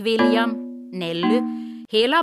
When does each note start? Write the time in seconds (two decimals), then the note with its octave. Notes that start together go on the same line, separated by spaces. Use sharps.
0.19 B3 F4 C#5 D5 B5
1.23 A#3 D#4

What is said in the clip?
William, Nelly, hela